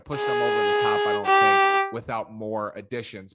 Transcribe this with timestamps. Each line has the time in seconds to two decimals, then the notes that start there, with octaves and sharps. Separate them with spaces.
0.16 G#4
1.26 G4